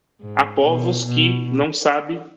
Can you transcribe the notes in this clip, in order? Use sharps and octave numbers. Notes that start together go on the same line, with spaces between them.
G#2
B2
B2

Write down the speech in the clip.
Há povos que não sabem